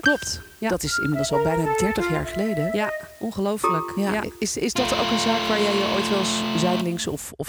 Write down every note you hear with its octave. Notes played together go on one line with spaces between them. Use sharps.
G6
F6
E5
A#4
A#4
A4
F4
E5
D#5
F4 G4 A4 A#5 D6 D#6
A3 F4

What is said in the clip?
Klopt. Ja, Dat is inmiddels al bijna 30 jaar geleden. ja ongelooflijk. Ja, Ja. Is, is dat ook een zaak waar jij je ooit wel eens zijdelings of, of